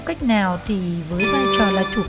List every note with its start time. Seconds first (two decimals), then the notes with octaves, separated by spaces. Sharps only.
1.20 G3 D6 A6 D#7